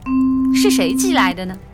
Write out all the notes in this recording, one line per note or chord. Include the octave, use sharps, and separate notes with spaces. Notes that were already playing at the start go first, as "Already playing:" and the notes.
C4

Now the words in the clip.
是谁寄来的呢？